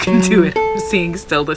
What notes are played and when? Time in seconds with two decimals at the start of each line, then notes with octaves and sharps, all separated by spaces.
0.07 F#3
0.56 A4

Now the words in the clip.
can do it. I'm seeing still the